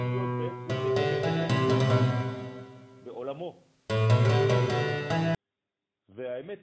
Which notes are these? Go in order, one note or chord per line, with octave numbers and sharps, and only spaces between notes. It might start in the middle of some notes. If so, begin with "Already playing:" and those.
Already playing: B2
C3
D3
E3
C3
B2
C3
B2
A2
B2
C3
D3
B2
D3
E3